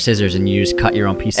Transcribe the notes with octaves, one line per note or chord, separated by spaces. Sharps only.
A#2 F3 C4
G3 C4 F4 D5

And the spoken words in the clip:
scissors, and you just cut your own pieces.